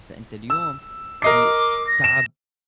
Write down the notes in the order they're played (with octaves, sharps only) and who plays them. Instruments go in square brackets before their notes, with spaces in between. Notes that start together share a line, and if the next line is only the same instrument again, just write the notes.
[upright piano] E6
[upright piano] A#4 D#5 C7 [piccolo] D6
[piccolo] A#6
[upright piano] E7